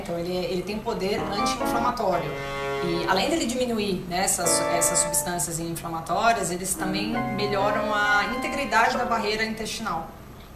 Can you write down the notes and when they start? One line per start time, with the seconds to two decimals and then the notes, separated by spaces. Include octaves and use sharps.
1.18 D#2 G3
1.38 C4 D6
1.60 D2 C#4 E4 A#4 C#5
2.12 C#3
4.44 E3 A#3 C#4 C#5 D5 E5 A5 D6
6.74 G#2 D#3
7.13 C3 C#4 F#5 C6
7.56 C4 C#4 D#5
8.05 G5 C6
8.94 F#3 C5 E6